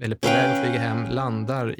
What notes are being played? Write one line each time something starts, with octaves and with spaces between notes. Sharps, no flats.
C#4 B4 F5 G5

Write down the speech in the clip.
eller på väg att flyga hem, landar